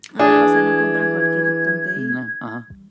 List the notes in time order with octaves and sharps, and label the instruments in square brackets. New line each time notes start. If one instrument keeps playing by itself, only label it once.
[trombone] E3 [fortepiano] D4 [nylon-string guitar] G#4 [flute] G#6